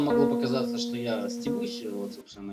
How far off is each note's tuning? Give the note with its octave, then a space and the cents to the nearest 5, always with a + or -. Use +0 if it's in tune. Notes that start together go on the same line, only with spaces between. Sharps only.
A#3 +35
A#3 +40